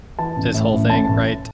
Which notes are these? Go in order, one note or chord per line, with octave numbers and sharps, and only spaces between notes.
E3 A5
A1
A2
A1
A1 A5
A1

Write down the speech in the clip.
this whole thing, right?